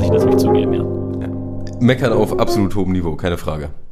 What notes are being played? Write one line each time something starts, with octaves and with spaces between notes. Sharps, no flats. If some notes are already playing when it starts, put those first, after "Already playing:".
Already playing: G1 F2 C3
A4 B4
G4
F#4 G#4
F#4 G#4
F4 G4
F#4
F#4
F4